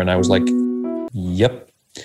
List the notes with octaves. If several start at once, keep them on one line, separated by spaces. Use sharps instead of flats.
B3 F#4
E4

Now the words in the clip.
And I was like, yep.